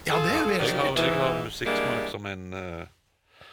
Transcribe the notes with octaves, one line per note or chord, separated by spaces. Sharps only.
F4 G#4 A4
D#3 F3 F#3 G4 D5
G#2 E3
E3 G3 G#3 A#3 D4